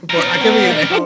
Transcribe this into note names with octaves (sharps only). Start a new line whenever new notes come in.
G3 A#4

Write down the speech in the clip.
¿Por- ¿A qué viene? ¿Qué ahora?